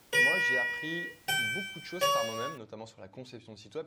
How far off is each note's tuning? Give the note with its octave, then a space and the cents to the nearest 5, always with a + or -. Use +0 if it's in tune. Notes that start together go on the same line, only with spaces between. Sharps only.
B4 -45
G5 -25
C#5 +30